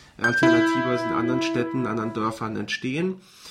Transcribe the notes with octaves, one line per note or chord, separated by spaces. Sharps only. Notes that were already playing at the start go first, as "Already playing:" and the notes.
G6
E4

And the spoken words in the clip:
Alternativas in anderen Städten, anderen Dörfern entstehen.